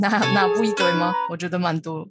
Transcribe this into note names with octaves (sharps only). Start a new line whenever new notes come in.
C3 A4 C#5 G#5
G#4
C#4 B4
D#4
A#5